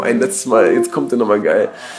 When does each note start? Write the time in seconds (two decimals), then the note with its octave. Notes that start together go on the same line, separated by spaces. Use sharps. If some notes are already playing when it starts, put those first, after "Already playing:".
Already playing: C3 G3
0.51 F4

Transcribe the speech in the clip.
ein letztes Mal, jetzt kommt der nochmal geil.